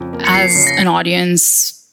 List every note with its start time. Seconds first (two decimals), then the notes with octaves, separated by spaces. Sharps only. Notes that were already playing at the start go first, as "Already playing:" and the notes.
Already playing: F2 C#3 F3
0.13 A#3
0.25 C#7
0.34 F3 C7
0.55 C#3
0.67 A#6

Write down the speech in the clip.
as an audience